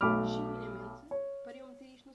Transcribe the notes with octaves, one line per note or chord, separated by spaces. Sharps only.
B1 A3 B5 D6 F6
C#5